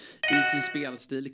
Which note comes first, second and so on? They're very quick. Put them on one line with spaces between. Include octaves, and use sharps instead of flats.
D#5 F#5 F#4